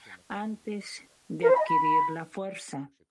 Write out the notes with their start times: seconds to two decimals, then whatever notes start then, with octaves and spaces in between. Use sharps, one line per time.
1.42 A#4
1.47 C5
1.53 B5
1.59 D#5
1.64 B5